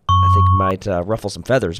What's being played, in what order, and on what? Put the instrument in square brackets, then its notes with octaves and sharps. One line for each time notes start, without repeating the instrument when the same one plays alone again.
[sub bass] F#2 [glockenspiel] C#6